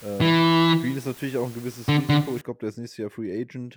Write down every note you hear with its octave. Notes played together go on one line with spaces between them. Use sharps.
E3
D3
D3